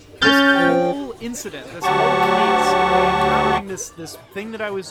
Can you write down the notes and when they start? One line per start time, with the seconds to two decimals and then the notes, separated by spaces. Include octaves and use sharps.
0.22 C#4 F6 G6 A6
0.55 F3 G5
1.83 D2 F#3 G4 F#5 A5 C#6